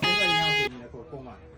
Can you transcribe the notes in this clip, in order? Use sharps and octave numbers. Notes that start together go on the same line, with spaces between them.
G#4